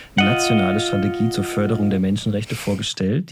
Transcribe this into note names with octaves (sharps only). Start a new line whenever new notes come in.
F4 D#5 F#5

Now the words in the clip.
nationale Strategie zur Förderung der Menschenrechte vorgestellt.